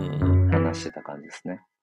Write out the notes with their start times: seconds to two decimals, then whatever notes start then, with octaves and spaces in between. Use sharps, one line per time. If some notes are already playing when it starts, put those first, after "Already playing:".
Already playing: D3
0.22 F#2
0.52 E3